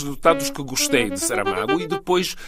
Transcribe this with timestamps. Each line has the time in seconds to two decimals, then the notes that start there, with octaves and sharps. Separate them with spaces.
0.29 C#4
0.79 D4
0.89 C#4
0.99 B3
1.10 C#4
1.21 E4
1.32 F#4
1.45 G4
1.56 A4
1.68 G4
1.80 A4
1.91 G4